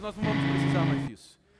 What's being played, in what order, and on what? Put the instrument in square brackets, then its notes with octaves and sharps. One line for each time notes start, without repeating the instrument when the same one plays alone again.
[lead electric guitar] C#3 E3